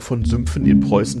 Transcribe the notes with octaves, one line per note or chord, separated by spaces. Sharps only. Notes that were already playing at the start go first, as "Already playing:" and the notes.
D#2
C#3 G#3 C#4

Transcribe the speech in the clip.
von Sümpfen in Preußen